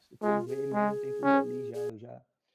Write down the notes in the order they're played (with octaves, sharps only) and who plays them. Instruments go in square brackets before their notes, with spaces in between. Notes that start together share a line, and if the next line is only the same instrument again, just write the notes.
[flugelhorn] G#3 [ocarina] F4
[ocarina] G#4
[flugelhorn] G#3
C#4
[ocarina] G#4